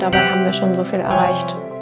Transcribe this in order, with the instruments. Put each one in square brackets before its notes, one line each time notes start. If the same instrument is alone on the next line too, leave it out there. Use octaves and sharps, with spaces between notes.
[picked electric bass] C3 [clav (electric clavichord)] G4 F#5
[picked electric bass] F3 [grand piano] C#5 G5 G#5